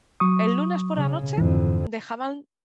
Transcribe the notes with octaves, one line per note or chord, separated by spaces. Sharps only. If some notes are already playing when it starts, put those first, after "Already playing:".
F#3 C#6 D#6
C#3
F2 G#2 D3 E3